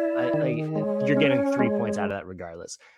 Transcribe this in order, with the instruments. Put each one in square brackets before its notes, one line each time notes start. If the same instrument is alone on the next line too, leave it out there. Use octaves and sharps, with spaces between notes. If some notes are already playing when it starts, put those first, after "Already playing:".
Already playing: [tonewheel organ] E4 [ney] D5
[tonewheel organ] D#3
[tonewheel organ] G#3 [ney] C#5
[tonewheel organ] C#4
G#3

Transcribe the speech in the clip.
I you're getting three points out of that regardless.